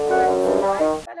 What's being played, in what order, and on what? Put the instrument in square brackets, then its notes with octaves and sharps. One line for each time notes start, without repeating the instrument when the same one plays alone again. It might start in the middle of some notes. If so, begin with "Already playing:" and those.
Already playing: [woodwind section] D3
F#2 F#4
F#2
G2
G3
D#3